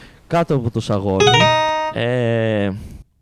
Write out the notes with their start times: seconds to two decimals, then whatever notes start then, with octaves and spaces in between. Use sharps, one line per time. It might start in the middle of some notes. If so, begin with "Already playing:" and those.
1.20 G#4
1.27 F#5
1.34 A#4
1.40 D#4